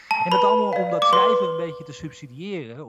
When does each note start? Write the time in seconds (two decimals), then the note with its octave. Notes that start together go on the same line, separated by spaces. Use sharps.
0.11 A5
0.32 B4 B5
0.73 D5 F5
1.02 D6
1.13 B4 C6